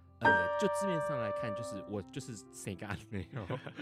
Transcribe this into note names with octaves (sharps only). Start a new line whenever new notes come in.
D5 A#5 G6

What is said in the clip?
呃，就字面上来看，就是我就是谁干没有？